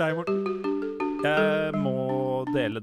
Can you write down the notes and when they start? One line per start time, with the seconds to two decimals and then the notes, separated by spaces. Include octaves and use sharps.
0.09 B4
0.27 G3 G4
0.46 F#4
0.64 D4 G4
0.82 A4
1.00 D4 F#4
1.19 G4
1.37 G3 A4
1.73 G3
2.09 D4
2.47 D4